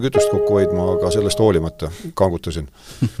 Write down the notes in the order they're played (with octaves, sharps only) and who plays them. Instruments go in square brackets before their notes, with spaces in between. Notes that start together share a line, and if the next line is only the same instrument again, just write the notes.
[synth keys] G#4 D#5